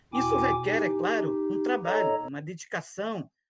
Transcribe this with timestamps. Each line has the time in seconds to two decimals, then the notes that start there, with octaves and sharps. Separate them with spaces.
0.14 E2 B2 E4 G5 G#5 D6
0.67 D#4 G4
1.85 A4 C#5 D#5 A#5